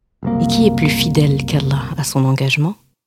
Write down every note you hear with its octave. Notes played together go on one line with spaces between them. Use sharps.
F#1 C2 A#3